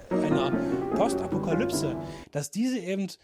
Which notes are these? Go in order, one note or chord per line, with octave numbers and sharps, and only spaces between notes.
F#3 A#3 D#4
C3 F4
F3 A3 C#4
C3 F#4
G4
F3 A3 C#4 G#4
G4
F#2 F#4
D3 G3 B3
F#2 F4
F4
D3 G3 B3 E4
E4
E2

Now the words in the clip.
einer Postapokalypse, dass diese eben